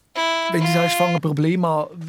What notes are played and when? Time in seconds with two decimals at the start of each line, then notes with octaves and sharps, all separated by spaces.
0.15 E4
0.60 F4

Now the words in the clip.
Wenn du sagst, fangen Probleme an,